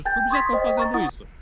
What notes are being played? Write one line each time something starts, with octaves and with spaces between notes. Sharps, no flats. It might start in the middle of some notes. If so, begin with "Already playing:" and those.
G5 G#5 G6 A6
C6 C#6 D#6 G#6 A6 B6
C5 D#5 G5
A#5 C#6 A6
E4 F#5 D#6 A6